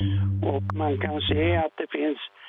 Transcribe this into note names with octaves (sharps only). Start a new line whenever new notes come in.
G2
F#2
F#2